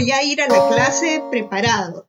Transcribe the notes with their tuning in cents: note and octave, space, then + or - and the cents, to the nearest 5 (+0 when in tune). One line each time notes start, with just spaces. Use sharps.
A#3 -5 C#4 +0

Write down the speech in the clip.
ya ir a la clase preparado,